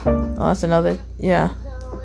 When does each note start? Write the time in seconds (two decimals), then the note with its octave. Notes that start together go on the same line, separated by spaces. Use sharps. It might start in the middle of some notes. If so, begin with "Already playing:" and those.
0.05 C#2 G#3 A#3 D4 D5